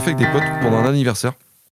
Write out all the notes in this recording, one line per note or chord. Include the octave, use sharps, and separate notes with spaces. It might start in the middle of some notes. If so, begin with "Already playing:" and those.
Already playing: C3
D#3 A6 B6
A6 B6
C3